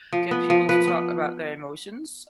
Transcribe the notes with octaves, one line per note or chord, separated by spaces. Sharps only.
F3
B3
F3
F3 B4
B3